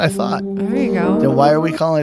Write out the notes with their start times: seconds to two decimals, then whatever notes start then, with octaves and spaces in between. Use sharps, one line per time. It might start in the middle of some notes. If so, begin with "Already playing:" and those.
0.07 G3
0.39 G3
0.72 A#3
1.05 D#4
1.38 D#4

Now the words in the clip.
I thought. there you go. Then why are we calling